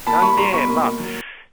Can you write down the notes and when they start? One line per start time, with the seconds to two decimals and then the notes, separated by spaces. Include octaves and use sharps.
0.07 A#3 A5 B5
0.22 G3 B5 C#6
0.37 G3 A#5 C6
0.52 B2 B5 C#6
0.68 A#3
0.84 A#3
1.00 F#3